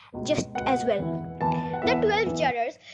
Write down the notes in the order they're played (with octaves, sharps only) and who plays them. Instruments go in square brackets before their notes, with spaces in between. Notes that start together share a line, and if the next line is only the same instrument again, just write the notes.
[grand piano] C#2 B2 B3
C#2 B2 B3 F#5
E2 E3 B3 E4
E2 E3 B3 E4 A5
F#5
E2 E3 B3 E4 E5
E2 E3 B3 E4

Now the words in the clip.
just as well. The twelve jurors